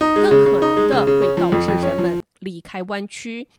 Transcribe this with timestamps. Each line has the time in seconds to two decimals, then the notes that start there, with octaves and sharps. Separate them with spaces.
0.01 D#4
0.16 G#3
0.31 C#3
0.46 C#3
0.62 D#4
0.77 G#3
0.92 C#3
1.07 C#3
1.22 C#4
1.37 F3
1.52 F2
1.68 F2
1.83 C#4
1.98 F3